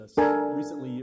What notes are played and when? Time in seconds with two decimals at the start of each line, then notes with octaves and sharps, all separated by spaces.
0.17 D4 A4 A#4 G#5